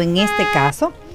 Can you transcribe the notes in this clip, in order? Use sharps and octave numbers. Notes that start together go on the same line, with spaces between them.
G#4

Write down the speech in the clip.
en este caso